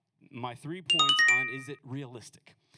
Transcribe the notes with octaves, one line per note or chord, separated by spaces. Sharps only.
F7
D#6
F#7
A#6
D7